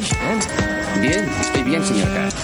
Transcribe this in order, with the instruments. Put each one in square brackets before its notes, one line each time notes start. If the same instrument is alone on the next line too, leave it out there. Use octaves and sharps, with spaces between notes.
[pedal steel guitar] A4
D#4
D#4
F#4
G3
G3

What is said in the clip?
¿Eh? Bien, estoy bien, señor K.